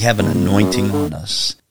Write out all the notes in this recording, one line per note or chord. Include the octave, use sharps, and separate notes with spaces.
D#2
F2
G#1
F#2
B2
D3